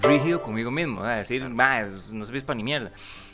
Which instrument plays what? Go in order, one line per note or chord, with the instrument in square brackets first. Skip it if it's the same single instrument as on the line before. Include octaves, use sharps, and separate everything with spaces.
[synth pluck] G4 A4 D5 E5 B5 C6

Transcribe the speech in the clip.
rígido conmigo mismo. ¿verdad? Decir, "Ma, no se para ni mierda.